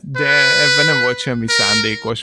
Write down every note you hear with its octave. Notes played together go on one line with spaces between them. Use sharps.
B4
A#4